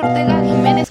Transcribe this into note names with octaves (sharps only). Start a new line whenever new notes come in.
B2 F5
C2
B2
G5